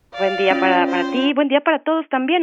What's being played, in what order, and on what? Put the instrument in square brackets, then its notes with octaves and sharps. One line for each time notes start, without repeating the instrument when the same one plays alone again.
[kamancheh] D5 F5
[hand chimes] C#4 F4
[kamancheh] C5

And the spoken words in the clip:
Buen día para, para ti, buen día para todos también.